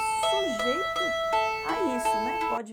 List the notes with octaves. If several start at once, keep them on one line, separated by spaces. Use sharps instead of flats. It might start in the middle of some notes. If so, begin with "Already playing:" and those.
Already playing: A4
E5
E5
E5
A4
E4
A4
E4